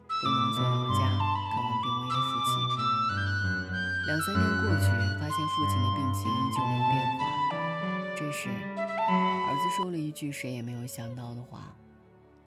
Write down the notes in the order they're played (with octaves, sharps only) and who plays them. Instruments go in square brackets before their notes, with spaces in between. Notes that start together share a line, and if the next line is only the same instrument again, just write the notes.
[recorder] E6
[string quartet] A2 [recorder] D6
[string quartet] B2
[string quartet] G2 [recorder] C6
[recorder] A5
B5
A5
[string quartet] A2
[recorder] B5
D6
E6
[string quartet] C3 [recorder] D6
[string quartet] B2
[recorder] D6
[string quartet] A2 [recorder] E6
[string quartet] G2 [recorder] F#6
[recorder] G6
F#6
[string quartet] F#2
[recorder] G6
F#6
E6
[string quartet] F#2 [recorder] F#6
[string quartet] G2
[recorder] F#6
C6
[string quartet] G2
G2
[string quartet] A2 [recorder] C6
[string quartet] B2 [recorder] A5
[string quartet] C3
[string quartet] D3 [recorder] B5
[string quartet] E3 [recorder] D5
[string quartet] F#3
G3
[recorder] E5
E5
A5
[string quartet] F#3 [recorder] B5